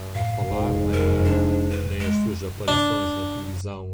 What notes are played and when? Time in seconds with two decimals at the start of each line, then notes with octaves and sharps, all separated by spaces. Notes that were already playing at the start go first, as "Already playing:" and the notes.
0.15 A2 F5
0.50 F1 A#1 G#2
0.93 F2 A#4
1.25 D4
1.70 B4
2.00 G#3
2.68 D4